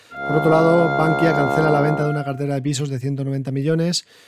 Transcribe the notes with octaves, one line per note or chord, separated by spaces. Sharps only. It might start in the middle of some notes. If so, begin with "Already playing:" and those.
C#2 F5